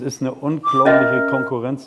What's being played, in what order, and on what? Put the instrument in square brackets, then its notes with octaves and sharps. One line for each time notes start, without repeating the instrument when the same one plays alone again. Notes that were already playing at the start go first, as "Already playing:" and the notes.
[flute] D6
[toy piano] C#4 D#5 E5 [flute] A#4